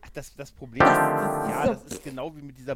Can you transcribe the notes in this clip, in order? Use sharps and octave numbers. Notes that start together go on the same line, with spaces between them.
D3 D#3 F3 A3 C4 G4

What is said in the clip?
das, das Problem, das, an, das, das ja, so das ist genau wie mit dieser